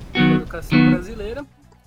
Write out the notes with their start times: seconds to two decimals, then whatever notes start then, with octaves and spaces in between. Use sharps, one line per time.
0.15 D#3 F#3 B3 F#4
0.72 D#3 F#3 B3 F#4